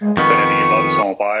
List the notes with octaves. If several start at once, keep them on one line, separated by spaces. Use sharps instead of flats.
G#3
F2 D#3 B3 C#6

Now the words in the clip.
Je connais bien Bob, son père.